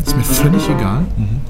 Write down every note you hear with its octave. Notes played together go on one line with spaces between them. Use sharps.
D3
C3
D3
D#3
G3
F3